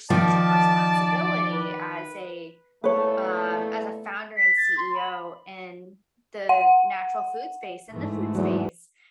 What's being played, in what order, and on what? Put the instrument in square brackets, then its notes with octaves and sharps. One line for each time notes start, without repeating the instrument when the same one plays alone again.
[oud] D#3 [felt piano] F3 [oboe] D5 [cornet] A5
[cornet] B4
[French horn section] E2 A#2 A3 [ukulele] B4 C#5
[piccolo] B6
A6
C6
B5
[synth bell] F#5
[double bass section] G#2 E3 A3
[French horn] E2 [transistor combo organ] F#3